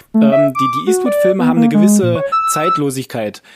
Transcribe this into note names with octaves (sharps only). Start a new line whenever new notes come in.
A3
E5
D6
F#4
D5
B3
A#3
G#3
A#2
C#5
E6
E6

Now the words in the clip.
Ähm, die, die Eastwood-Filme haben eine gewisse Zeitlosigkeit.